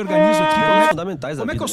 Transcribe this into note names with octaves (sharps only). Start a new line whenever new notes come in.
D#4